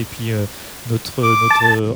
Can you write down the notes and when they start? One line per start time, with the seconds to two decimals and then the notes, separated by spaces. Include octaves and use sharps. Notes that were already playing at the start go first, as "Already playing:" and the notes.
1.23 D6
1.50 A5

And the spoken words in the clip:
Et puis euh, notre, notre